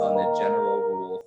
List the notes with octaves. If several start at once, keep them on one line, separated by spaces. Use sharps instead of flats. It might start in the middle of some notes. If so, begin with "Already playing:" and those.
Already playing: D#3 A#3
A#4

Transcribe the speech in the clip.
on the general rule